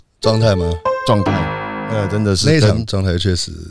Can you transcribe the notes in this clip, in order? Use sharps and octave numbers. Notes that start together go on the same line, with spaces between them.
A4
C5
G#1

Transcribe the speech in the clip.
状态吗？状态，那个真的是那一场状态确实